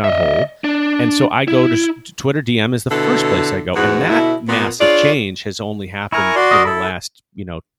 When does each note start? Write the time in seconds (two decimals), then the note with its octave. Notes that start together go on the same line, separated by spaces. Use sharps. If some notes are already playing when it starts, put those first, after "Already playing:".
0.04 D#5 E5
0.64 D4
1.48 E4
2.91 B2 D3 E4 A4
3.76 E2 G#2 G#3 F#4 B4 F#5
4.10 B2 D3 E4
4.49 A#2 B3
4.81 D4 F4 G#4 C#5 D5
6.12 E4 A#4 G#5 A#5 C#6
6.36 F#4 D5 C6
6.51 A#4 D#5
6.65 E4 A4 B5